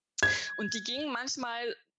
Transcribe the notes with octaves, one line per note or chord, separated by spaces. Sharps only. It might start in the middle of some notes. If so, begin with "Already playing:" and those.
G#6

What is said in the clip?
Und die gingen manchmal